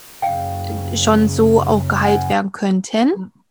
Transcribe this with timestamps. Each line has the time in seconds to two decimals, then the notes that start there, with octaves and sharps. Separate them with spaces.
0.22 F#1 F#2 C#3 F5 G5
2.04 F#5 G#5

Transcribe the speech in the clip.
äh, schon so auch geheilt werden könnten, mhm.